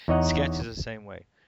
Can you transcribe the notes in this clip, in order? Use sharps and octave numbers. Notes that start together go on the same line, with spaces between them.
E2 D#4 C#5 D#5 F#5 A#5